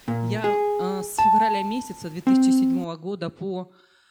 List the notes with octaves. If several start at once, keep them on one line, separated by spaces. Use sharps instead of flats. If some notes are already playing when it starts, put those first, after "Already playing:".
A#2
G#4
A5
C4